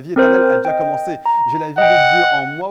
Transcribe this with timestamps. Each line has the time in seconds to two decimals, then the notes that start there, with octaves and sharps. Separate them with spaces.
0.16 C4 A#4 C5
0.65 D#5 G5
1.26 A#5
1.78 D#5 F#5 G5